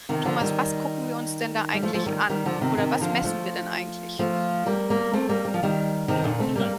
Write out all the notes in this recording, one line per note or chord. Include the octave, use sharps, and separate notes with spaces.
C3 D#3
D3 F3
D#3 G3
G3
F3 A3
F3 A3
D#3 G3
D#3 G3
D3 F3
C3 D#3
C3 D#3
D3 F3
F3 A3
F3 A3
G3 A#3
G3 A#3
A3 C4
G3 A#3
G3
F3
D#3 G3
C3 D#3
A#2 D3
A3 C4
G3 A#3